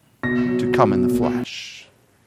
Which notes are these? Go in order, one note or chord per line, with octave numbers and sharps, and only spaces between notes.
B2 A#6
F#3
F#3
B2
A#2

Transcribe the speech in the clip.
to come in the flesh